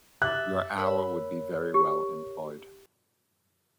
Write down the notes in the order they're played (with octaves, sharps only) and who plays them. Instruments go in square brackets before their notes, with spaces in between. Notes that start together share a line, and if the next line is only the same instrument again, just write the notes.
[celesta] G4 D6 A6 [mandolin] E5 [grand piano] F#6
[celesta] A#4 C#5 [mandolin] B5 E6
[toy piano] G4